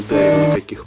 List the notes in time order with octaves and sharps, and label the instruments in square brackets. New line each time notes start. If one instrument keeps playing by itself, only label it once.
[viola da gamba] D#3 [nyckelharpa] D4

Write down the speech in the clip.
дарим никаких